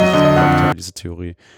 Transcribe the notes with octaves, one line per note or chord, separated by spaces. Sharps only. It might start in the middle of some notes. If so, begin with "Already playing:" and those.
Already playing: F#3 D#5
D3 D#5
D#5
F2 F#5